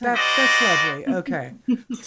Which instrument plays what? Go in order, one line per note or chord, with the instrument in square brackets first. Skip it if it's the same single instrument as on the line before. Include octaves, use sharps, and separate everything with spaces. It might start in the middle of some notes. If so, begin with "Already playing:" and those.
[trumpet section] G3 G#3 F#4 C5 D5 D#5